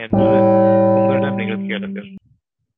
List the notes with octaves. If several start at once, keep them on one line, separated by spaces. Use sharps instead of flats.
A2 G3